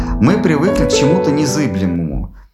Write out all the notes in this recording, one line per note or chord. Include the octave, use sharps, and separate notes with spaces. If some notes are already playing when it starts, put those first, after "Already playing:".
Already playing: E2 A2
E2
G2 C#5
B4
A4
F#3 B4
G3